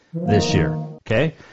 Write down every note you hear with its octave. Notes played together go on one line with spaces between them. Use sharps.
E3
F3
A#3
D#3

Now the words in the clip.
this year. Okay,